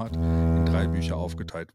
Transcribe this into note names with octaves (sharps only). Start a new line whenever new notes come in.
E2